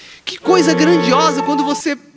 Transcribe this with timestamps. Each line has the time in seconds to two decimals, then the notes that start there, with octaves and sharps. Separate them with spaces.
0.44 F3 C#4 A4 A#4
1.40 A5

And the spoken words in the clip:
Que coisa grandiosa quando você